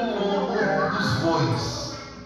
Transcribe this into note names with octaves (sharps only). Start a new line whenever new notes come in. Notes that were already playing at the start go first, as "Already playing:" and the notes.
Already playing: C4
F#3
D4
C4
A#3
A3
D#3 G3 C4
C4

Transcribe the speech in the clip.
lombo dos bois.